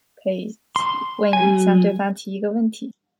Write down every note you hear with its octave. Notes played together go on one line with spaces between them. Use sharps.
C6
G#5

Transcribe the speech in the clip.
可以问一下对方提一个问题？